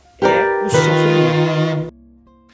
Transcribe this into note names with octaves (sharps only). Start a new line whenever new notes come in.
G4 A#4 B4 D5 G5 A#5
D#3 F4 B4